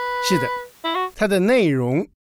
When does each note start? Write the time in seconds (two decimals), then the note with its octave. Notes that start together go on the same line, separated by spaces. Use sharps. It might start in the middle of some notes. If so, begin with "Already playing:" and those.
Already playing: B4
0.84 E4
0.95 F#4